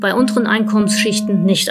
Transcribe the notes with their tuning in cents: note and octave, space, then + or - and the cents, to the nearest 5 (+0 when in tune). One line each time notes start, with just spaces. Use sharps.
G#3 +35
G#3 +30